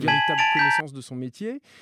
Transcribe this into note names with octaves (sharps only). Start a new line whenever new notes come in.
G#5 A5 G#6 B6 F#7
A5 A6 D7 F7
A#5 G6 B6